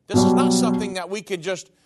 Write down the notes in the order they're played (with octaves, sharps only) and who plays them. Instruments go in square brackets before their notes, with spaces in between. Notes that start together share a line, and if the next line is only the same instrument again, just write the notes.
[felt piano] B2 F#3 G3